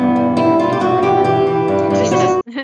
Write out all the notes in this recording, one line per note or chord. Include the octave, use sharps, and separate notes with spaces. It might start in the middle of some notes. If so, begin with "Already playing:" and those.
Already playing: G2 E3 B3
G3
G3 E4
G2 F4
G4
G2 F#4
E3 G4
E3 G4
E3
G2
G2
G2 F#4